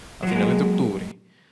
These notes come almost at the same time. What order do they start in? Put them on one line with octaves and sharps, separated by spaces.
F#3 F3 A#3 G#3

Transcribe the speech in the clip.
a finales de octubre,